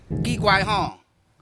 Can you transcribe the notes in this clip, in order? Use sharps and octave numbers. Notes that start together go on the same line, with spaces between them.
A#1 D#2 G#2 C#3 E3 A3